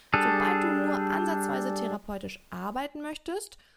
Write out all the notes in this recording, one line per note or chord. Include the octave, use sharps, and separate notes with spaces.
G3 D4 G#4 A4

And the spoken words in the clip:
sobald du nur ansatzweise therapeutisch arbeiten möchtest